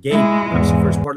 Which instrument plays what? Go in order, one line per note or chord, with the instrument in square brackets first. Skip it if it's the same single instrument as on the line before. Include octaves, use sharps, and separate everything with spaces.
[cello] G#3 [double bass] E4
[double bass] E2 G#2